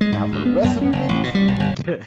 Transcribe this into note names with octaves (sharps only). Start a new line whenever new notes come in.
G#3
G#2
D2
B3
F#2
C#4
F#1
A1
B2
G3
B1
G1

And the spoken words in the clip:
Now for the rest of them niggas,